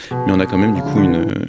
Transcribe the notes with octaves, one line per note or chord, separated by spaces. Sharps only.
B2
C#3
D3
D3
E3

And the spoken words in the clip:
mais on a quand même du coup une,